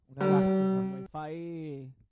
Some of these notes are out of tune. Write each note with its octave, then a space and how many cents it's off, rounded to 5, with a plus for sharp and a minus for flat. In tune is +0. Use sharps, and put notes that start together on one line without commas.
G3 -45